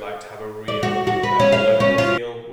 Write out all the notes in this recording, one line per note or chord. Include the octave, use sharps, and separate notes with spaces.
D5
F#4
F#4
B4
C#4
F5
C#4
F4